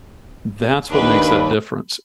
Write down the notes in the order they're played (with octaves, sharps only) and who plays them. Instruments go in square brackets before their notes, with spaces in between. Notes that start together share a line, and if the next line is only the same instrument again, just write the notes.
[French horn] D#2 [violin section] D4 B4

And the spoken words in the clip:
that's what makes that difference.